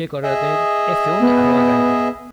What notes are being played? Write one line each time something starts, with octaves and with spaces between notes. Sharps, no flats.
G#4 D#5 E5
B3